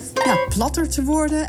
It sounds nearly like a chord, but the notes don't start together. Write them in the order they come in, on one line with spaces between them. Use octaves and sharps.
C5 A#5 B5 C#5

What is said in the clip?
ja, platter te worden.